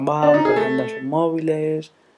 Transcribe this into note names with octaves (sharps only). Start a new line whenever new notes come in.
D4
D#4
G#4
A3